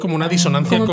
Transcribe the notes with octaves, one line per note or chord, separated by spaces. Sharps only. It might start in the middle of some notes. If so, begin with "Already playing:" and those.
Already playing: A#4
F3
A#2